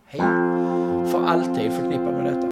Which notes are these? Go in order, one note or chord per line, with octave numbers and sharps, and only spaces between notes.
F2 C4 F4